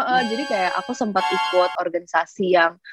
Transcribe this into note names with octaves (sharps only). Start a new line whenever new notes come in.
C#5 G#5 G6
F#5 A5 C6 C#6 F6 G#6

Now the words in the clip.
uh, uh, jadi kayak aku sempat ikut organisasi yang